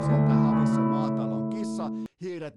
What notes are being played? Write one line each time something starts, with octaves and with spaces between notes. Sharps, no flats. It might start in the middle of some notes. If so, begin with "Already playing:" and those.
Already playing: D2 D3 E4
A3
E4
C#3
E4